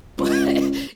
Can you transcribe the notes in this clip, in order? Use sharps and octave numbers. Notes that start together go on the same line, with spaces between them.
C#2